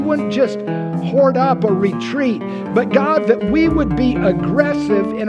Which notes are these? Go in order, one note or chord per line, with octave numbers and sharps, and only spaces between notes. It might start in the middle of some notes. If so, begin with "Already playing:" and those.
Already playing: G#2
G#3
G#3
E3
F2
F2
E3
A#2
A#2
A#2
G3
G2
G#3
G#3
G#3
D3
D3
F3
D3
D4
A3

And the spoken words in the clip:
wouldn't just hoard up or retreat, but God, that we would be aggressive in